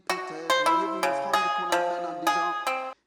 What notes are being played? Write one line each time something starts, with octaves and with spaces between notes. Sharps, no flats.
F#4
C5
E4
C#3
G#4
F3
G#4
C4